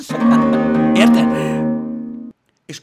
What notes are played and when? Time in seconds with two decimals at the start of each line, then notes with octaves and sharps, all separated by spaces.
0.09 D#3 C4
0.20 A#3 C#4
0.31 D#2 C4
0.42 C4
0.53 D#2
0.74 D#3
0.96 D#2 A#3
1.10 C4
1.17 D#2